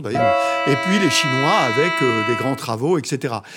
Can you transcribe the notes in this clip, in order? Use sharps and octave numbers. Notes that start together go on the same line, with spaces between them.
E4 C#5 F5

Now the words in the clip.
d'ailleurs, mm. et puis les Chinois avec euh, des grands travaux, etc.